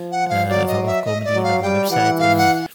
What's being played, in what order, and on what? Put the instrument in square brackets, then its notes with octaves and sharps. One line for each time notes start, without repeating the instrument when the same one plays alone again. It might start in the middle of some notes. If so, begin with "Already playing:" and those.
Already playing: [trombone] F3
[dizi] F#5
F5
[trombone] F#3 [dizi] D5
[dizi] D#5
E5
D#5
D5
[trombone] F#3
[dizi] F5
[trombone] G3 [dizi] G5
[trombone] E3 [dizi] F#5
[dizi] F5
F#5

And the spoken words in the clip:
uh, van waar komen die naar onze website en